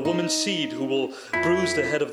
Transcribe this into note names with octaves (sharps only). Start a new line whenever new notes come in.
D#4
F2 E4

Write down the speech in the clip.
woman's seed who will bruise the head of